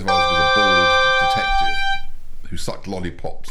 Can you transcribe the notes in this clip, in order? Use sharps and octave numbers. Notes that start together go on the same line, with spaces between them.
C5 G5 D6